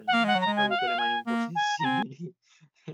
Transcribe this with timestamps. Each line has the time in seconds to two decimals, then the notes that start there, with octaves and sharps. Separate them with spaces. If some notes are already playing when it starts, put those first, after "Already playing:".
0.08 F#5
0.13 A#3 F5
0.24 G#3 F#5
0.35 F#3
0.41 A#5
0.46 G#3
0.56 G#5
0.70 F5
0.79 F#5
0.87 F5
0.98 G#5
1.27 A#3
1.55 G#5
1.79 A#5
1.84 C4 G#5